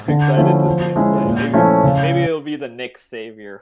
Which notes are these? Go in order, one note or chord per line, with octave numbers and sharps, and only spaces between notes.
D3
F3 A3 C#4 E4
F3
G#3 C#4 E4
A#2
F3 A3 C#4 E4
C#3